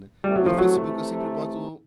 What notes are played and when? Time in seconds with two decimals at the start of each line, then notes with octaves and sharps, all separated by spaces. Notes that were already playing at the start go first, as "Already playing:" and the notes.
0.24 C3 E3 G3 A3
0.36 F#3
0.46 F3
0.58 F#3